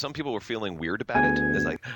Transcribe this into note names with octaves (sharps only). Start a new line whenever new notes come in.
D2 B3 G#4 G#5 G#6